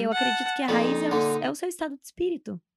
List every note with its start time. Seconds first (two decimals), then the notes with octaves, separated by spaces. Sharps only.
0.13 F#5 A5
0.68 F2 A#2 F3 D#4
1.11 A#2 D3